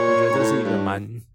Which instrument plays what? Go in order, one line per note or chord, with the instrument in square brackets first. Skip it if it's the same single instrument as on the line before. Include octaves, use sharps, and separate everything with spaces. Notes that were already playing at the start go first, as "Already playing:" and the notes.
Already playing: [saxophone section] A#2 [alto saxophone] C#5
[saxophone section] G#2
A2
G2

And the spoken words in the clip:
我觉得这是一个蛮。